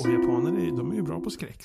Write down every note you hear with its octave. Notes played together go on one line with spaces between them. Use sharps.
C4 E4 F4